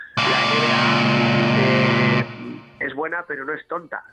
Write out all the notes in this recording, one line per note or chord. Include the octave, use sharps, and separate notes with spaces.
C#2 A#2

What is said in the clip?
La NBA eh, es buena, pero no es tonta.